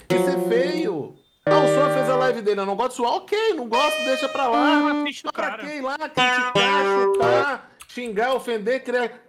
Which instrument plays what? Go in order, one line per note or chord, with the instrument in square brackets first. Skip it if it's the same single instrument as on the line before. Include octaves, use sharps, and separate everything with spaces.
[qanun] F3 F#3
[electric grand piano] D#3 G4 [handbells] D5
[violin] D#5
D4
[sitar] B3
G3
A#2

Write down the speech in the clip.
Isso é feio. Ah, o Swan fez a live dele, eu não gosto do Swan. Ok, não gosto, deixa pra lá. Não assiste pra que ir lá criticar, chutar, xingar, ofender, criar.